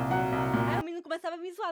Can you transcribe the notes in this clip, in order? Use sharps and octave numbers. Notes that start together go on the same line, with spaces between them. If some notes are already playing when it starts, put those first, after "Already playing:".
Already playing: C2 A#2 F5
F#3 F#5
C2
A#2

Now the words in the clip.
Aí o menino começava a me zoar.